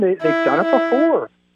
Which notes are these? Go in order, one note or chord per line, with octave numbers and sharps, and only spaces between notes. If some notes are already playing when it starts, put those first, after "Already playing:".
E4
E4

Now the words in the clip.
They, they've done it before.